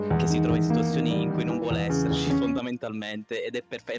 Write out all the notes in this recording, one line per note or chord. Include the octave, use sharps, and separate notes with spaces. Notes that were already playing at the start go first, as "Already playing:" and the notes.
Already playing: G2 G#3
E2
D#3
E2
A#3
D#3
G3
D#3
E3
E2
C#3
E2
C#4